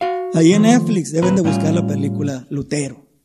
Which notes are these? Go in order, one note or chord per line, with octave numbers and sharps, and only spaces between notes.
F#4 F5
D#3 F3 A3
D#2 A#2 F#3 C4 B4 A#5
A2 G3 C#4 F4 G#5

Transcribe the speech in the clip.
Ahí en Netflix deben de buscar la película Lutero